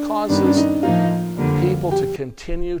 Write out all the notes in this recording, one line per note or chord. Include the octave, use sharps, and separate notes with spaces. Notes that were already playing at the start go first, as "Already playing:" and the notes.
Already playing: D4
G2 D#3 G3 B3 D4
C#4
D4
D#4
A2 F3 A#3 D#4 F4
F2 D3 G3 A#3
G4